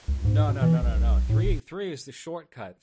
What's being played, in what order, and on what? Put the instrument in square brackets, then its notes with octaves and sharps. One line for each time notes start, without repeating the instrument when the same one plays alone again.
[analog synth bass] C#2
G#2
B2
E3
B1
B1
A2
D1